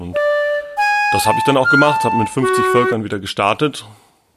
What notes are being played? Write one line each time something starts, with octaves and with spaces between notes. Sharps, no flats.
D5
G#5
A5
F6
A5
F#4